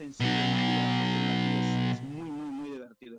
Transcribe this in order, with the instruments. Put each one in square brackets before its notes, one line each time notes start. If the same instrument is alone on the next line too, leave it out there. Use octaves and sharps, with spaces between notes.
[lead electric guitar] B2 F#3